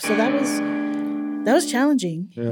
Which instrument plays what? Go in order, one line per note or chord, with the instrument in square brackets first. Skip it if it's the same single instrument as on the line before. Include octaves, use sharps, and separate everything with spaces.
[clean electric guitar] A3 B3 D4 G4 G#4 B4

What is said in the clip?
So that was that was challenging, Yeah.